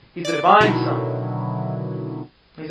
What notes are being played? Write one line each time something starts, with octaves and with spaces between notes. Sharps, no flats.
D5 D6
B2 D3 D#3 F#3 E4